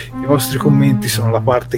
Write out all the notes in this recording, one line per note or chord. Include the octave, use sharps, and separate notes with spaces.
C4
G#3
A2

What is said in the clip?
I vostri commenti sono la parte